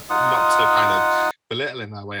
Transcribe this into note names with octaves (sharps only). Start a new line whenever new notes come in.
D#4 F4 F#5 D#6